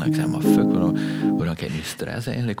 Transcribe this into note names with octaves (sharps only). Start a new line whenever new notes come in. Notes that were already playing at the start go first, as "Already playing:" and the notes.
D#3
G#3 C4 D#4
D#3
G#3 C4 D#4